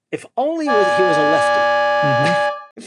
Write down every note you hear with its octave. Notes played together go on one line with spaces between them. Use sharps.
D5 G#5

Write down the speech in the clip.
if only was he was a lefty. Mm-hmm. if